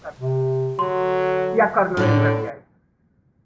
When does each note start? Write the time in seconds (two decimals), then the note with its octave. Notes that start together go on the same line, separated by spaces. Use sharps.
0.19 C3
0.79 D3 F#3 C6
1.97 A2 D3 C#4 D5